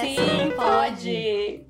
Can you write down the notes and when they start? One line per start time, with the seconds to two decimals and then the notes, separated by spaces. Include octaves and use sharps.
0.17 G#2 D#3 F#3 B4
0.28 D#5
0.39 C#5
0.50 B4
0.61 B4
0.67 G#4
0.72 A#4